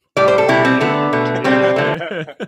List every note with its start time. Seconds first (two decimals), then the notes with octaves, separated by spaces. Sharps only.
0.17 A2 G3 D5
0.28 C5
0.38 A4
0.48 B2 G3 E4
0.65 C4
0.81 D3 A3 B3
1.13 B2 A3
1.44 B2 G3 C4
1.76 D3 F3 A3